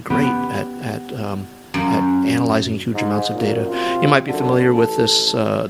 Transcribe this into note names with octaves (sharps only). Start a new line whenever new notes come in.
B3 G4
F#2
G#2
F#2 A#2
C3 F4
F#2 D3
A1 A4